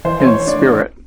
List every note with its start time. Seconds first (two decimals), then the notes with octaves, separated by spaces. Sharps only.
0.05 E3 C5
0.20 C5
0.26 C#5
0.47 A3 D4 D5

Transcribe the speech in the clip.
in spirit.